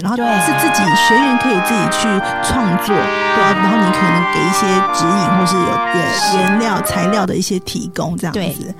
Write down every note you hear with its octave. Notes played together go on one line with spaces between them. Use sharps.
G#3 D4 F4 G#5
A#3 D#4 G4 A#5
G#5
G#3 C4 D#4 G4
G5
A#3 D4 F4
G#3 D#4 G4
A#5
G3 A#3 D#4
C6
G3 D4 G4
D6
A#3 D4 F4
D6
A#3 F4
A#5
G#3 D4 G4 G#5
C4 F4 D#5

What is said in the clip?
然后对是自己学员可以自己去创作，对然后你可能给一些指引，或是有呃原料、材料的一些提供，这样对子。